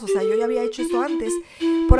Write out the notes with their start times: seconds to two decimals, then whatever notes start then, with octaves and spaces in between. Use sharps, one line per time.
0.07 G4
0.19 A4
0.78 E4
0.89 F4
1.07 E4
1.25 F4
1.60 E4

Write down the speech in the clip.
o sea, yo ya había hecho esto antes. Por